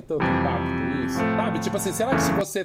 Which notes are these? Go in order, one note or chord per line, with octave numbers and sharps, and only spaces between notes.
F2 C3 E3 G3
A2 F3 A3
F#1 E2 C#3 E3 A3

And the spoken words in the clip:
tanto impacto isso? Sabe? Tipo assim, será que se você